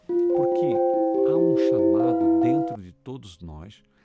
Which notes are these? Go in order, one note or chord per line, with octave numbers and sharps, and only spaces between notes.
F4
C5 G5
F4
C5 G5
E4
G4 C5
E4
G4 C5
E4
B4 F5
E4
B4 F5